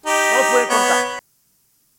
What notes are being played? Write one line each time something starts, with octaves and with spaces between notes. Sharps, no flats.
D#4 G4
B3 C#5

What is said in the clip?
no puede contar.